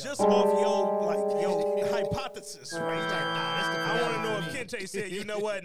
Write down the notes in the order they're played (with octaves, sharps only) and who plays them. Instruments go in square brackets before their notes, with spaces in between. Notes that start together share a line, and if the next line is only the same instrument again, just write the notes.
[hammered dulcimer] G3 G#3 G4 A4
[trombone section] A2 E3 [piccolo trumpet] G6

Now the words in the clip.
just off yo like yo hypothesis right He like, there. nah, this the I want to know if me. Kente said, you know what?